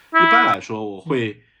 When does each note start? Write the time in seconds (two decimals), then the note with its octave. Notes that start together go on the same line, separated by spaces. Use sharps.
0.15 E4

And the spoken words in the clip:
一般来说，我会